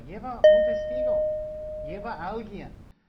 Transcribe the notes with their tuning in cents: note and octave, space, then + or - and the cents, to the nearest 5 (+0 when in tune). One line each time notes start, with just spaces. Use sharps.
D#5 -20